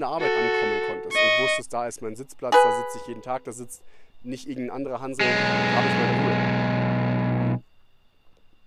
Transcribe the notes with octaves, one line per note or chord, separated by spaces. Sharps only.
F#4 A4
D#5 C#6
G#4 B4
B1 G#3